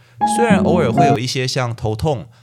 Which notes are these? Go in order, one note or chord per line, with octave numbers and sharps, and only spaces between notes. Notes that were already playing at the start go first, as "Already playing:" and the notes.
A3 G#5
A3
F#2
A3
A3
C#3 F5